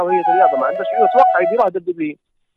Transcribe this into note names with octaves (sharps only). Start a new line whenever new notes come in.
G#5
F#5
E5
C#5
E5
F#5
E5
F#5
E5
E5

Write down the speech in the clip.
أو هيئه الرياضة ما عنده شيء يتوقع يديروها دبليو